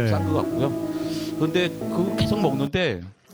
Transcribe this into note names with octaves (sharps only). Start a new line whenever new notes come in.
C#4
E3 D#4
F#4
E4
A1
E4
E3
D#4
E4
A1 D#4
E3
B3
A1
A2 A3
E3 A3
A1 G#3